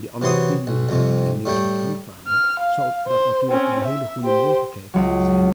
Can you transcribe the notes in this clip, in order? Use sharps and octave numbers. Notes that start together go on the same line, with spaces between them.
C3 E3 F#3 C6 D#6
B1
C2 F2 C3
A2 G3 A3 G5
F6
F5
C5
C4 C#4
E5
G4 C5
C#2 F#3